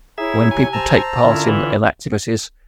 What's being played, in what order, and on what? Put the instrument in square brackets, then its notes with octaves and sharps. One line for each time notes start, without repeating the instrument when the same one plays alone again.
[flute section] E4 C#5 A#5 [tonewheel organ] G#4 E5
[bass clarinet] C3 [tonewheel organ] G#5
[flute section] C5 [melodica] A5 A#5 E6
[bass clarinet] F#2 [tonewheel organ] D3 F4 [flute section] E4
[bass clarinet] E3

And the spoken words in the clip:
when people take part in, in activities,